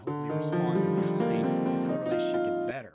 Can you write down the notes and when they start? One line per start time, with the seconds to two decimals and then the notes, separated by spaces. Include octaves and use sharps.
0.07 D3
0.29 D#3
0.52 F3
0.75 G3
0.97 G3
1.20 A#3
1.43 C4
1.66 C4
1.89 D#4
2.06 D#4
2.11 F4
2.34 F4